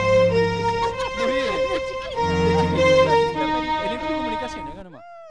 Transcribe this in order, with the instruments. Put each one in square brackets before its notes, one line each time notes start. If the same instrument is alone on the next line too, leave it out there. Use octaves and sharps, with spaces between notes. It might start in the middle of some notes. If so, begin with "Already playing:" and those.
Already playing: [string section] G#2 F3 C5
A#4
C5
F2 D#3 A#4
C5
A#4
D#4
D#4